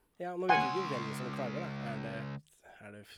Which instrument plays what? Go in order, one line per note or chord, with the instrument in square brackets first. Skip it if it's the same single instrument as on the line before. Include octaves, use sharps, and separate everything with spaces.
[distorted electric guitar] C#2 C6 [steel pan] F#5 G#5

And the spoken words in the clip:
ja, nå vet du ikke hvem som klager, da. Er det, er det